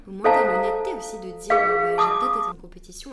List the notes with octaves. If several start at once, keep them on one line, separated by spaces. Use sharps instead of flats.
A4 C5 F5 A5 A#5
G#4 B4 F5
A5 D6 D#6